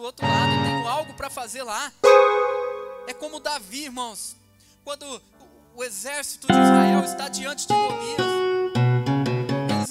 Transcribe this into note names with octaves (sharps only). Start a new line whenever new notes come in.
G2 A#2 C#3 A#5
G#4 B4 C5 G#5 C#6 D#6
G3 C4 F4 F#5
G#4
A#4
F#4
B2
C#3
B2
C#3
G#2